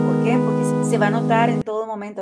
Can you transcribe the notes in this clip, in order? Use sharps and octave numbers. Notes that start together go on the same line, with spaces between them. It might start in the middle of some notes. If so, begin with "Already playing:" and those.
Already playing: D#3 G#3 B3 A#4
B4